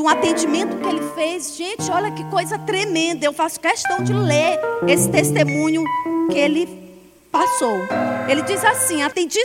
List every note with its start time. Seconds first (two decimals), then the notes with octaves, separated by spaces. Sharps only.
0.10 D#2 C3 D#4 B4
0.26 A#2 E3 A3 D#4 F4
0.46 G2 A#2 G3
0.81 D3 C6
1.79 D#3
3.85 G5
3.99 B2
4.44 D#5
4.63 A#4
4.82 F3
4.97 C2
5.14 D3
5.48 C#7
5.86 B5
6.06 E4
6.29 F#3
7.35 C5 B5
7.90 B1 G#2 C#5 E5 G#5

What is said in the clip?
um atendimento que ele fez. Gente, olha que coisa tremenda. Eu faço questão de ler esse testemunho que ele passou. Ele diz assim: atendi